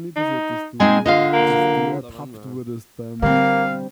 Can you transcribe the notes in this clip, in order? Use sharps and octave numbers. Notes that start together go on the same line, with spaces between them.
D#4
G#3 C4 D#4 G#5
D3 F4 D#5 F5
A#3
D3 G3 A#3 C4 F5